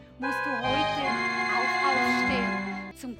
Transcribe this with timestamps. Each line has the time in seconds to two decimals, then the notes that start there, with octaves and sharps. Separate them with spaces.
0.23 B4 C5 G#5
0.63 G#1 D#5 G5 G#5 C6
1.06 A#3 F4 F#4 G#5 C7
1.90 A#3 B3
2.22 G3